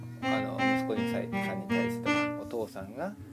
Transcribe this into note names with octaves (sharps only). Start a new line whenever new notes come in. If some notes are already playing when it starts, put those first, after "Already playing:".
C4
C4
A#3
G3
A#3
D4